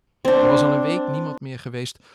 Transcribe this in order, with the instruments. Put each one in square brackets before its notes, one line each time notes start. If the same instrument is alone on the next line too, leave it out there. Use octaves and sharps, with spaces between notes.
[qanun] C4 D4